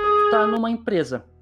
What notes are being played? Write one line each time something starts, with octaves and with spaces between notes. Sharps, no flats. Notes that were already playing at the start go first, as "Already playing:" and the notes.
Already playing: G#4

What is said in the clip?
Tu tá numa empresa,